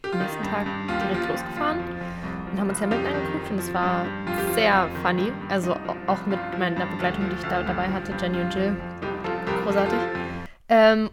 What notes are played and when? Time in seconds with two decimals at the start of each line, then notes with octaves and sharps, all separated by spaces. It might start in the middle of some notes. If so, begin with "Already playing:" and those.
0.04 G4
0.12 F4
0.20 D#3 D#4
0.43 G2
0.66 G2
0.88 D#2 F4
1.01 G4
1.11 F3 F4
1.34 D#2
1.56 F2 F4
1.79 F3
2.01 F2
2.23 C2
2.47 F3
2.69 C2
2.82 F4
2.91 F2 D#4 G4
3.14 D#3
3.37 F2
3.59 F3
3.83 G2
4.04 G2
4.27 F2 F4
4.38 G4
4.47 F3 F4
4.73 F2
4.95 D#3
5.18 G2
5.41 G2
5.63 C2 D#4
5.85 F3
6.08 C2
6.30 G2 F4
6.53 F3
6.76 G2
6.99 D2
7.21 F3
7.43 D2
7.66 G2
7.89 F3
8.12 G2
8.34 F2 F4
8.57 F3
8.80 F2
9.02 C2 D#4 G4
9.24 F3 F4 A4
9.47 C2 G4 A#4
9.70 F2 A4
9.78 G4
9.86 F4 A4
9.92 F3
10.15 F2